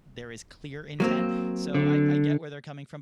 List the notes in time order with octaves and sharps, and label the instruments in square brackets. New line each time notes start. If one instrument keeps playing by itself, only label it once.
[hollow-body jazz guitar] F#3 A#3 C4
[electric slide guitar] D3